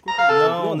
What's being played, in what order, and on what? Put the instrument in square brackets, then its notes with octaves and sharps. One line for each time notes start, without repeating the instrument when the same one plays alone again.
[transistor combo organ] A#5
F5
A4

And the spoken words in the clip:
crois qu'on avait dit. non, on